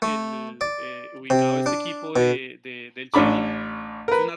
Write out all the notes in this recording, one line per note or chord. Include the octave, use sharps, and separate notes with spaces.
A3
D5
C3
D4
B2
A1 C#4 D4 B5 D6
A#4 B4